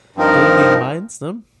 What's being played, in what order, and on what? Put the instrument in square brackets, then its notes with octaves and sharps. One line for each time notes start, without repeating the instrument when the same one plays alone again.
[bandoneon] G2 F3 C4 D#4 A#4